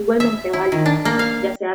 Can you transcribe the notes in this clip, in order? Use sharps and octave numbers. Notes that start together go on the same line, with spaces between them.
E5
E4
D#3
D4
A#3
F5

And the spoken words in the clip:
igualmente válido, ya sea